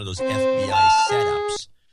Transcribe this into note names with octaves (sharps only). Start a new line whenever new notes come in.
C4 C5
A5 F6
G#4